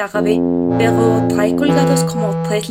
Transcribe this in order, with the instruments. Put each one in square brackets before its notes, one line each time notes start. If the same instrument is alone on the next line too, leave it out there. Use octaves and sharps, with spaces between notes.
[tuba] F2
[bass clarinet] A#2
E3
E3